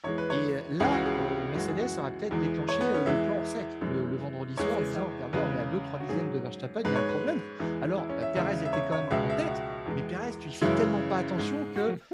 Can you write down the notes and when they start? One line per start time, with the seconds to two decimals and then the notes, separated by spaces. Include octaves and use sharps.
0.04 E2 E3 G#3 C#5
0.18 B4
0.30 C#5
0.80 C#2 C#3 E3 G#3 G#4
0.92 F#4
1.06 G#4
1.55 F#2 E3 G#3 F#4
1.68 G#4
1.81 F#4
2.31 E2 E3 G#3
2.69 C#5
2.81 B3
2.94 C#4
3.06 E2 E3 G#3 E5
3.81 F#2 E3 G#3
4.57 E2 E3 G#3 C#5
5.33 E2 C#3 G#3 B4
6.00 F#4
6.09 G#2 F#3 G#4
6.85 G#2 G#3 B4
6.96 C#5
7.09 B4
7.60 E2 E3 G#3
7.98 E4
8.10 C#4
8.22 E5
8.35 E2 C#3 G#3 E5
8.65 E5
8.73 C#5
8.92 C#5
9.10 C#2 B2 G#3 E5
9.30 E5
9.48 F#4
9.86 E2 E3 G#3
10.61 F#2 C#3 E3 G#3 E4
11.38 G#2 G#3
11.76 F#4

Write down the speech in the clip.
Et là, Mercedes aura peut-être déclenché le plan hors sec le, vendredi soir en disant Regardez, on est à 2-3 dixièmes de Verstappen, il y a un problème. Alors, Perez était quand même en tête, mais Perez, tu y fais tellement pas attention que